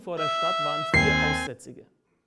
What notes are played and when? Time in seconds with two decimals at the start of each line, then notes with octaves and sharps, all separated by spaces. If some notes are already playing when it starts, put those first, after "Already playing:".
0.19 E5
0.94 D#2 C4 G#5 C7